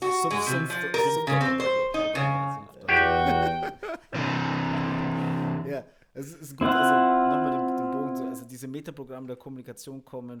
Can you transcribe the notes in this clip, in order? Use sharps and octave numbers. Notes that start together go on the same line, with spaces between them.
F#4
G#3
C3
F3
A#4
C#3
C4
C5
D#4
C#3
E2 F#4 G4 G5
C3 E3
C4 E4 F4 F#5